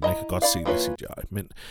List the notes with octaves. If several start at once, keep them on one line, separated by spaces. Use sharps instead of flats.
E4 D#5 A#5
E4 D5 F5
E3 A#3 F4 B4 C#5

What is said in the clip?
Man kan godt se det CGI, men